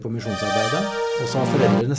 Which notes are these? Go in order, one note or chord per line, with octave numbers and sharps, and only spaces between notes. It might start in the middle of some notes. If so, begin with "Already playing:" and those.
D5 D#5 G5 G6 A6
A#4
A#2 F3 G3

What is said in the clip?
på misjonsarbeidet. Og så har foreldrene